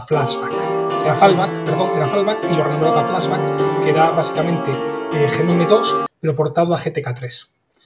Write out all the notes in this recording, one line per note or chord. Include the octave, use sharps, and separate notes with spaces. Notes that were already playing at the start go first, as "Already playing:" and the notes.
A#3 C#4 G4
E3 G3 A#3
E3 A3 D4 F4
E3 A3 E4
G3 D4 F4 A4
A3 E4 A4
F3 C#4 E4
F3 A#3 C#4
D3 G3 C#4
E3 G3 D4 A4
F3 C#4 G4
A#3 C#4 E4
A3 E4 A#4
E3 A#3 E4 A4
A#3 C#4 E4 G4
A#3 C#4 G4